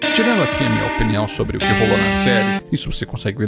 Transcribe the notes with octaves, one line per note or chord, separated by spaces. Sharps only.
D4 D#4
G3 G4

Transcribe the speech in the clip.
Tirando aqui a minha opinião sobre o que rolou na série, isso você consegue ver